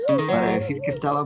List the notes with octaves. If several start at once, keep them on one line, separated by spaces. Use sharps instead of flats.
C#3
D#3
F#3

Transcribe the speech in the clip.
para decir que estaba